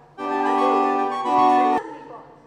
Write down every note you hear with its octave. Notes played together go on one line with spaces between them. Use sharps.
B3 D4 G4 G5
A5
B5
C#6
A5
G5
C#6
B3 D4 F#4 B5
C#6
A5